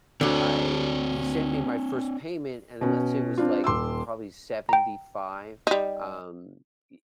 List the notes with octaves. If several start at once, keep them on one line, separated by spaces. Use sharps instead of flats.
D2 D3 C4 D4 C#5
B2 C#4
C4 D4 F4
D#1 C6 D6 E6
G5 A#5
G3 D#4